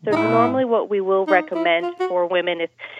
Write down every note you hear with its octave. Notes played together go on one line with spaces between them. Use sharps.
D#4
E4
D#4
E4
F4
F#4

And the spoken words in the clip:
So, wow. normally, what we will recommend for women is